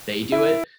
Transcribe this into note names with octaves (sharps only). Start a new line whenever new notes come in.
E4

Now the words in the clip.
they do it